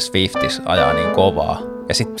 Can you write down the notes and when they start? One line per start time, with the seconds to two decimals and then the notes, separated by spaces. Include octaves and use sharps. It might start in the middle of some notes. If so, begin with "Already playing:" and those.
Already playing: B3
0.34 C4 D5
0.77 B3 D5
0.90 A3
1.04 G#3
1.18 A3
1.40 A3
1.60 B3
1.81 B3
2.03 A3